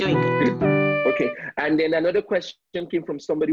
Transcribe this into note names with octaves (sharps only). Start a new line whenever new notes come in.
D3
B2 E3 B4
D3 G3 D5 E5